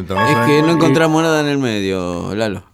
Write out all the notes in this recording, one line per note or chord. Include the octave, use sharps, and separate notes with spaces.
D5 A5 C#6 G#6